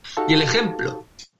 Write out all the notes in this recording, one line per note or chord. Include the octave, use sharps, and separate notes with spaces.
D#4 F#4 G4 A4 F5 A5